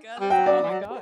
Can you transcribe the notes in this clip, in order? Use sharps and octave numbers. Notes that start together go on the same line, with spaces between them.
G3
F#3 G5
D5
E3
F#3